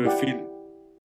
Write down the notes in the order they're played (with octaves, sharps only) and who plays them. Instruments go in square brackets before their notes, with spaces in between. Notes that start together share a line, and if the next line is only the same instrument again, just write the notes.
[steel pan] E4 G4 D5 F#5 G5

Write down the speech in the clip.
allem- viel,